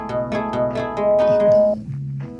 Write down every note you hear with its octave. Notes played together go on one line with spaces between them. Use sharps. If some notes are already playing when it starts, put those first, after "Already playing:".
Already playing: A3 E4 G#4
B2
A3 E4 G#4
B2
A3 E4 G#4
G#3
B3 D#4 F#4 B4
G#3